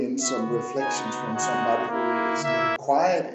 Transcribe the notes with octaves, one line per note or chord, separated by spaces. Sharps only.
B3 F#4 E5
B3 D#4 F#4 G#5
G#3 D#4 F#4 F#5
A#3 E4
A#3 E4 E5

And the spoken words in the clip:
in some reflections from somebody who is a little quiet